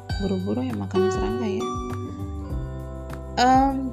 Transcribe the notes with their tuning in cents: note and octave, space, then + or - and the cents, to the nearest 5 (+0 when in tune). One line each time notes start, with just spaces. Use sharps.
G5 -30
F#4 +20
D6 -15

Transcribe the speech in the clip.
buru-buru yang makan serangga ya um,